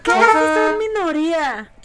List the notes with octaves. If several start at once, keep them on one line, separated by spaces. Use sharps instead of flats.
A#4
A3
A#4
A4
D#4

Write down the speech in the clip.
qué si son minoría?